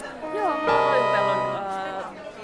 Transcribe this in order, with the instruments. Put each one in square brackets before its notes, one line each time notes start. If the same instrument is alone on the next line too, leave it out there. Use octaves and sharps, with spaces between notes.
[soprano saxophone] D#4 [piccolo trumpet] D#5
[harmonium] C3 G3 G#3 [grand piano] A#4 G#5 A5 [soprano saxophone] B5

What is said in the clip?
Joo, mulla on Roihupellon äh,